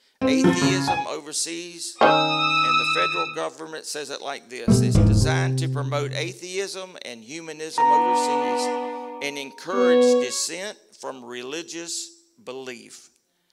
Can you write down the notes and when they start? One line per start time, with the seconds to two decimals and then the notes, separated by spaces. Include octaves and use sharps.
0.21 C4
0.44 F3
0.61 C#3
0.87 G#5
2.01 D#3 C#4 D#6 E6
4.68 B2 G3 A3
4.94 E1 G#2 E3 F3
5.21 C3
7.78 B3 D4 A#5
9.73 B3 C#5